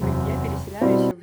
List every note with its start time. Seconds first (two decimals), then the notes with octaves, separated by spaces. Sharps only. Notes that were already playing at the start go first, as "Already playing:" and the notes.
Already playing: F#1 E2 C3 F#3 C4
0.81 B2 G3 C4 E4